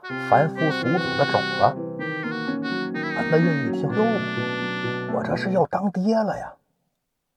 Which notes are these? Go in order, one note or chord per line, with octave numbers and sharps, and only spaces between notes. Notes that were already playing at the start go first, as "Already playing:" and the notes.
F#4
C3 F4
G3
C4 G4
F#4
E3 F4
F#4
C3
G3
C4
E3
D#3 G4
A#3 F4
F#4
C#4
F#4
F#3
D#3 D#4
E4
D#4
A#3
C#4
F#3
B2 D4
A3
B2
F#3
B2
A3
B2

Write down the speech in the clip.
凡夫俗子的种了。安德烈一听，哟，我这是要当爹了呀！